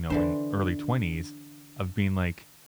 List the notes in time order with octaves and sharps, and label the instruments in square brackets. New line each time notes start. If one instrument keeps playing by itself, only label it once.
[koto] D3 E3 C5 [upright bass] D4